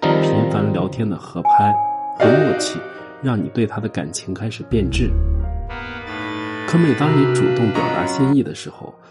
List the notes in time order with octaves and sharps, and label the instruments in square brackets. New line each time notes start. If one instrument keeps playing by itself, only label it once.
[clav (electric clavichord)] D#3 F3 G3 C4 D#4 A#4
[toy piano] G#5
[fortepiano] D#4 F#4 G4 D5 D#5 F5
[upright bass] C2
D1
[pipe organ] A#3 B3
[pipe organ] A2 B4 A6 [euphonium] D#4
[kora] C3 A#4 F5 [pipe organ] D4 B4 [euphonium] F#4
[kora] F#3 F4 F#5 [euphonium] C#4 [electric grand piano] D#5 A#5 C#6